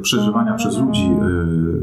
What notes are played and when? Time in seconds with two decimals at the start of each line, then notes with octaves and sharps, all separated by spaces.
0.17 G#3
0.31 G#3
0.45 A3
0.58 A#3
0.73 A3
0.86 G#3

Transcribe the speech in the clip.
przeżywania przez ludzi